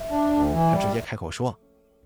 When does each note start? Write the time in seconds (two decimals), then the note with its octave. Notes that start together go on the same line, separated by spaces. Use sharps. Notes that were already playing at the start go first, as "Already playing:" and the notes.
Already playing: E5
0.10 D4
0.31 D2
0.52 E3
0.72 G3